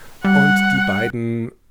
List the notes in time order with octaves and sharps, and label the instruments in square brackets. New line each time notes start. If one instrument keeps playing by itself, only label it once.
[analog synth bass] G3 [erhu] F#5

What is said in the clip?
Und die beiden